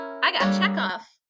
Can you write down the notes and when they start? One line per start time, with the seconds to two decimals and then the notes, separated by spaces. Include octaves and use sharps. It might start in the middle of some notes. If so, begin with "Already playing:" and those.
Already playing: C#4 E4 A#4
0.40 G3 A#3 D4 A4 C#5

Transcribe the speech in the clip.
I got Chekov.